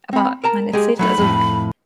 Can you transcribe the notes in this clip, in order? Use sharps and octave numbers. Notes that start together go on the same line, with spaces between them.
C4 B5
A#4 A5 A#5
G#3 G4 G#4
F#3 A3 D#4 B5
F2 A2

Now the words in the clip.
Aber man erzählt, also